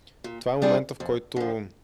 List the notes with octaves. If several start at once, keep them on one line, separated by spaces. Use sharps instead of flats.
A#2
G3 D4 F4 G#4
F2
D3 F3